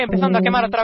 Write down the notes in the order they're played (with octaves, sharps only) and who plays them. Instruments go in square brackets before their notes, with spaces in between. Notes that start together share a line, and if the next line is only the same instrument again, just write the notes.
[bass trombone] F#3 [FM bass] G3